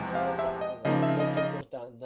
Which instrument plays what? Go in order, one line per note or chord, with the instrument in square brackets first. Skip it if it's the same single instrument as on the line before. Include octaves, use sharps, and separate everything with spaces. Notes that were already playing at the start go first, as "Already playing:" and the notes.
Already playing: [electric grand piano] E2 C3 F3 G#3
F5
E5
D#5
C#3 F3 A#3 D#4 D#5
E5
D#5
D#5